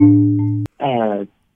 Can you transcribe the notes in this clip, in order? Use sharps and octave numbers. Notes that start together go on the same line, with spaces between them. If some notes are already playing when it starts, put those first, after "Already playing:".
Already playing: A2 D4
A2